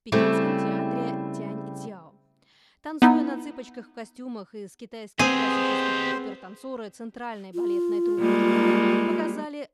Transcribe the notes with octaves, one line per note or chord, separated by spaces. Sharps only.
C#3 G3 A3 C4 E4
B3 D#4 E4
B3 C4 G4 G#4 C5 D#5
F4
G3 G#3 A#3